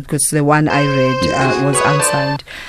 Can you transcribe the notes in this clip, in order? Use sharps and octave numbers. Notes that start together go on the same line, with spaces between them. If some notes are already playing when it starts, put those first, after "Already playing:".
C5
F#4 G#4
B4 C#5 D#6
C5 D5 A5